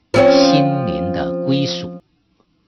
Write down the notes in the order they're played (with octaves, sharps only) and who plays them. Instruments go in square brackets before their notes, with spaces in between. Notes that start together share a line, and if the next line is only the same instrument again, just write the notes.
[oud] F3 C4 C#4